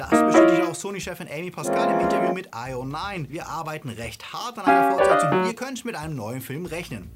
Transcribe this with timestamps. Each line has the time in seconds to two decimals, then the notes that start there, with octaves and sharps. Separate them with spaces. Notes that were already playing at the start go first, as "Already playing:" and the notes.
0.12 A#3 D#4
0.34 E4 F4 C#5 D#5 F5
1.62 E3 G#3 A#3 C4 C#4 F4
4.67 C#4 G4 F5 G#5
4.98 G4 B4 C#5 D5
5.10 D4 D#5 F5 F#6
5.32 F#3